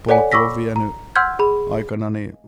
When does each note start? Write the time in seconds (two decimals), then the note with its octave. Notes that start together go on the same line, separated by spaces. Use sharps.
0.09 A4 C#5 D5 F#5 G#5
0.32 B5 C#6 D6 E6 A#6 B6
0.76 A#5
1.16 F#5 C6 E6 F6 G6 G#6
1.39 G#4 B5